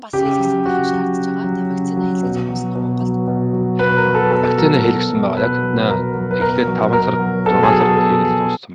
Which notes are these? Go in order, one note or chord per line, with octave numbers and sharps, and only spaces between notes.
C#3 G4
F#3
C#3 F#4
F#3
C#3
F#3
C#3
F#3
B2
F#3
B2
F#3
B2
F#3
B2 B4
A#4
F#3
A4
B2 A4
F#3 A#4
B2
F#3
B2 B4
F#3
B2 A#4
F#3
B4
B2 A#4
F#3
B2 A#4
F#3
B2 A4
G#4
F#3
A4
B2
F#3